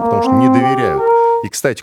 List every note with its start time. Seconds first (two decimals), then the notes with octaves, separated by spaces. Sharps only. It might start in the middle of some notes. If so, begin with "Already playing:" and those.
Already playing: A#3
0.24 C4
0.60 G4
0.98 A#4